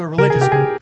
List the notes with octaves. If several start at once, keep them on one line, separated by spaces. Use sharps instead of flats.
C#3 A#4
G#4
C3
G4
C#3 G#4